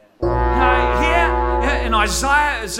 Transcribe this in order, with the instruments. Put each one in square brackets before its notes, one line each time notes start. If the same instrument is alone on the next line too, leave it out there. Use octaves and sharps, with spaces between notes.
[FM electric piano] A#1 F4 C#5 [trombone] B2